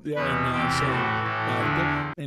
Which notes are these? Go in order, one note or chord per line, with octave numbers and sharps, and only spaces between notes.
E2 B2 B4
E2 C3 E3 G4
A2 E3 F#4
A2 E3
E2 D3 E4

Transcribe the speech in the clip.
yeah, and uh, so uh, they, you